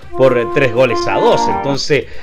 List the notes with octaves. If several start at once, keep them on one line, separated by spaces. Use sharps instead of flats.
F4
F4
D4
A#3
G3